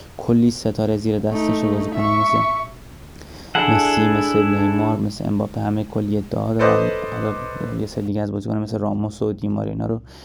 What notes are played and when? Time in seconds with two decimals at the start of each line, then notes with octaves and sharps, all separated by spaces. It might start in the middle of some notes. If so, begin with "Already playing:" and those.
1.31 A3 D#4
1.95 E5 C#6
3.55 D4 E4 G#4 A4 F#5
6.59 A4 B4 C5 D5 D#5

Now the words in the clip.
کلی ستاره زیر دستش بازیکنایی مثل مسی مثل نیمار مثل امباپه همه کلی ادعا دارن. حالا یه سری دیگه از بازیکن مثل راموس و دیمار اینا رو